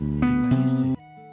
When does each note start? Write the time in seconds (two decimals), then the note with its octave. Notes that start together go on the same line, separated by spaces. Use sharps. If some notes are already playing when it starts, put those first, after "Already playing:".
Already playing: D2
0.22 B3
0.51 C3